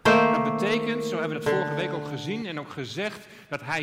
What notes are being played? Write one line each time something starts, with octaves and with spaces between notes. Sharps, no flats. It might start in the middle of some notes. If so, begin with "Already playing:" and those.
D#3 A3 A#3 C5
D3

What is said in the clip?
Dat betekent, zo hebben we dat vorige week ook gezien en ook gezegd, dat hij